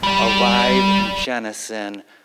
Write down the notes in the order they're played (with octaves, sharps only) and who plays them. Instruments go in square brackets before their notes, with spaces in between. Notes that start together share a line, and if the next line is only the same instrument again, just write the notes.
[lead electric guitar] G3 D5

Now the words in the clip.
Alive in Jenison